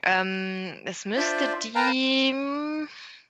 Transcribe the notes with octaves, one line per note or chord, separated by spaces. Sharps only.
D4 F4 C5 D5 E5
A#4 B4 F5 G5 A5 A#5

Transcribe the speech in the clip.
Ähm, es müsste die